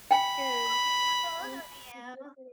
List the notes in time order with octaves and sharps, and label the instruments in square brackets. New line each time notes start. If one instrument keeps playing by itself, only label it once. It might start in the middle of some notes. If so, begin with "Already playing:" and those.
[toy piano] G5 G#5 [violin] B5